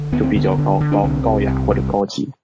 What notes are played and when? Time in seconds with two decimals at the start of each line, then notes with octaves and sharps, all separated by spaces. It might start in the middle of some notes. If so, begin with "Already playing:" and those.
Already playing: D3
0.12 D2 B3
0.23 C4
0.35 D3 B3
0.58 D3
0.80 D3
0.92 D4
1.03 C2 C4
1.26 C3
1.48 C2
1.71 C2